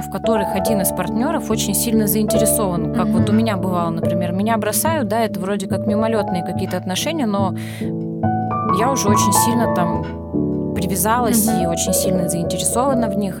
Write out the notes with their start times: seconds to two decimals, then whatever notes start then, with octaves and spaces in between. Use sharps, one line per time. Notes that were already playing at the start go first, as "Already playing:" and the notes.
Already playing: D2 F#5
0.24 D3 A3 E5
0.36 A5
0.43 G#5
0.51 F#5
0.58 E5
0.66 D2 D5
1.08 D3 A3
1.50 D2
1.92 D3 A3
2.28 E5
2.34 D2 D5
2.77 D3 A3
3.18 A2
3.60 G#3
4.03 A2 D5
4.45 G#3
4.86 A2
5.29 G#3
5.70 A2 D5
5.88 D5
5.98 E5
6.13 G#3 G#5
6.28 F#5
6.55 A2
6.97 E3 A3
7.39 A2
7.81 E3 A3
8.23 A2 F#5
8.51 D6
8.65 E3 A3 C#6
8.79 B5
9.07 A2 B5
9.14 C#6
9.22 B5
9.35 A5
9.49 E3 A3
9.63 D5
9.92 E2
10.33 D3 F#3 A3
10.75 E2
11.17 D3 F#3 A3
11.48 F#5
11.60 E2 E5
11.87 C#5
11.96 D5
12.02 D3 F#3 A3 C#5
12.15 D5
12.43 E2 C#5
12.72 C#5
12.86 D3 F#3 A3
12.92 E5
12.99 D5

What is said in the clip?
в которых один из партнеров очень сильно заинтересован. Как вот у меня бывало, например, меня бросают, да, это вроде как мимолетные какие-то отношения, но я уже очень сильно там привязалась Мгм. и очень сильно заинтересована в них,